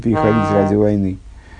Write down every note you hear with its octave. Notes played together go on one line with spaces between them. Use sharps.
D#3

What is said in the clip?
переходить ради войны,